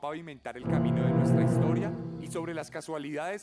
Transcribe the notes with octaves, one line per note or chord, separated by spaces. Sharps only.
B1 G#2 C3 E3 F3 A#3